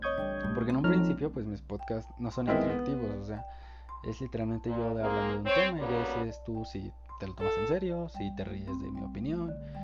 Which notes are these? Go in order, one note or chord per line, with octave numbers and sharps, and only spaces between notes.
C#5 D#5 C#6 D#6 G6 G#6
F3 D#4 A4 C#5 A#5 F6
D#3 G#3 B3 C4 E4
B3
A#2
A#3 C4 G#4
C4 C#5
D3 F#3 G3 A#3 B3 C#4
A4